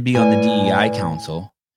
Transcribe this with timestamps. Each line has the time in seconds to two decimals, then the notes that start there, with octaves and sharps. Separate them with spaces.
0.15 A2 B4 D5 G#5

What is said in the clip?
be on the DEI council,